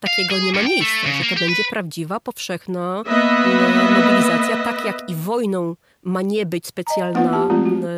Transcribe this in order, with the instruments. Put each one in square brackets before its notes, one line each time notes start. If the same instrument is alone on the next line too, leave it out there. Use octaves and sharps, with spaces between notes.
[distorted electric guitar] F5
G#4
G2
G5
A3
C#3
A#3
G4
B4
[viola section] A#3 B3 B4 D#5 E5
[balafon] D#5 G#5 A#5
A#3 B3 D#4 F4 B4 F#5
G4 A5
F3 G#3 A3 C4 F4
F#4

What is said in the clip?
takiego nie ma miejsca, że to będzie prawdziwa, powszechna mobilizacja, tak jak i wojną ma nie być specjalna